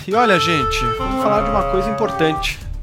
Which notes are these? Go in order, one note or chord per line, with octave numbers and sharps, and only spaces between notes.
A4
C4
C#3
G4